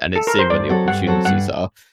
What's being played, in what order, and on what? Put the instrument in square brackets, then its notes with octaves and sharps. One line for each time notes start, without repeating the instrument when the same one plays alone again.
[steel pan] A4
A#4
C5
[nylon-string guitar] G2 [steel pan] D5
[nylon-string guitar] F#3 C4 F#4 A4
[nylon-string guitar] G2 [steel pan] F#5
[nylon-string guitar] F#3 C4 F#4 A4
[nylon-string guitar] G2 [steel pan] F#5